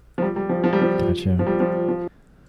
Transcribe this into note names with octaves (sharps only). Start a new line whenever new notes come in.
F3
G3
G3
F3
F3
G3
F3
F3
G3
F3
F3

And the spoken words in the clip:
Gotcha.